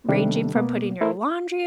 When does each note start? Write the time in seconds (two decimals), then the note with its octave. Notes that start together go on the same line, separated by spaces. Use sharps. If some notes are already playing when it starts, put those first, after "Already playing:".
0.08 C3 D#3 G3 D4 A4
0.55 B2 A#3 B3
1.01 A3 E4 A4 A#4 C5